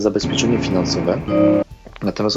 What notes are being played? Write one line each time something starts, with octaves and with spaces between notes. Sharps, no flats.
E2 A#2 C#3
G#2 F3 D#4 C5 D5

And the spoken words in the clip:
zabezpieczenie finansowe, natomiast